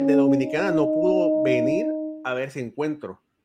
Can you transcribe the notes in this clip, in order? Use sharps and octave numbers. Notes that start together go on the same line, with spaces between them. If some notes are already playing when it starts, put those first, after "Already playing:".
Already playing: C#4
D#4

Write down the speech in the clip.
de Dominicana no pudo venir a ver ese encuentro.